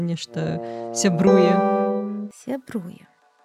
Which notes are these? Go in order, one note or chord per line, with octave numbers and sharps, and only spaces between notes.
A#2
G3 G#3 G4 B4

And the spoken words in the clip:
нешта сябруе. сябруе.